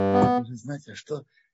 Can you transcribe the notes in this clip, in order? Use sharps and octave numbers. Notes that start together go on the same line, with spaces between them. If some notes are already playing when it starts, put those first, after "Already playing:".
Already playing: G2
B3